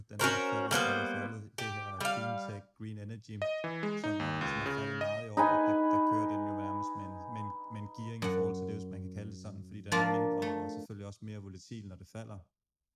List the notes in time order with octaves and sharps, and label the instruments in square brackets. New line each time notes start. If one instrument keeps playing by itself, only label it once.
[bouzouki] C#4 F#4 A#4 C5
G3 A#3 B3 C5
G4
G3 F5
[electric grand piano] D#5
E3
G#3
D#4
D#2
C#2
C#3
D#5
[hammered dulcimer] D#4 B4 G#5
[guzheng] F#2 F#5
F3 A#3 D4 F4 D5
A3